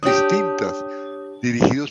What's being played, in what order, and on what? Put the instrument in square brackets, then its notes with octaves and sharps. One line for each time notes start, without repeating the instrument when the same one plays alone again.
[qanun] D4 G4 [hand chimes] C#5 D#6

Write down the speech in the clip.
distintas, dirigidos